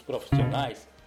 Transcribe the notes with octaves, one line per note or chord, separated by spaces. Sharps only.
C#3
B2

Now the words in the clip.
profissionais